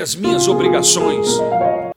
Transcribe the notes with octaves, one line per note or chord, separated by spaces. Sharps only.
C#3 F4
A#3 G#4
F4
G#4
F3
A#4
G#3 G#4
A#2 A#4
D#5
F3 F5
C#5
D#5